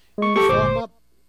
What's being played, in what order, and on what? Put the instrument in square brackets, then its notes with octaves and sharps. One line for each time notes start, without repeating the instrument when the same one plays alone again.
[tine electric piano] G#3 C#6
[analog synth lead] G4 [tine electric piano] A4 C#6
[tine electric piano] G1 A#2 D6 [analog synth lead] C5